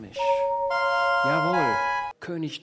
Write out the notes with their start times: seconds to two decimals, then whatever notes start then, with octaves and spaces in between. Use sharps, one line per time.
0.16 C#5 A#5
0.70 F5 C6
1.53 G#5 B5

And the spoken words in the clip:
mich. Jawohl, König